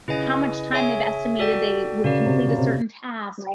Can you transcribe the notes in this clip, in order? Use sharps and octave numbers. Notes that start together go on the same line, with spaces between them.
C#3 E4 G#4 B4 D#5 G#5
G#4 C#5 E5 G#5
F#4 A4 D5 G5
C#3 F#4 A#4 D5
C3
C#3
C3